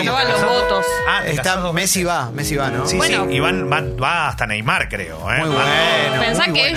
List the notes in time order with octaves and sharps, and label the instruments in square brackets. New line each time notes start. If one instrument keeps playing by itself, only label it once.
[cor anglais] B4 [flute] E5
[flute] A#6
[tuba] G#1
[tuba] F#2 [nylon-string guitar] C#3
[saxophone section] A3 C#4 G4 [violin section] E5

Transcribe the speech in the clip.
Renovan los Casado- votos. Ah, Está, casados Messi va, Messi va, ¿no? Sí, Bueno. sí, y van, va, va hasta Neymar, creo. ¿eh? Muy bueno. Pensá muy que bueno.